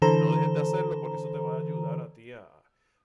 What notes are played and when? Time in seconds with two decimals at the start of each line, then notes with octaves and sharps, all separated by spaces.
0.02 D3 E3 A4 C5 A#5